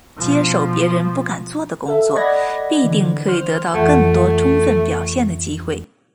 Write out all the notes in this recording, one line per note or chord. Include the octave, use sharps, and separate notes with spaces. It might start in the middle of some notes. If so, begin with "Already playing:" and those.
B2 F3
A4 E5
D5 D#5 F#5 B5 G#6 A#6
D3 E3
C5 F6
F2 E3 A3 F#5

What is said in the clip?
接手别人不敢做的工作，必定可以得到更多充分表现的机会。